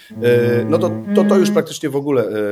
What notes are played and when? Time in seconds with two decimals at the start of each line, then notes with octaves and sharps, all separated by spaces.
0.13 A2
1.07 G#3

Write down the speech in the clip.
Y, no to to, to już praktycznie w ogóle